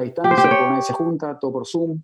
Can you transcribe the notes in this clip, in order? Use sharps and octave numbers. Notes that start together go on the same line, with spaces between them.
G4
C5
G4
G5
C#5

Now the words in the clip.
distancia porque nadie se junta, todo por Zoom.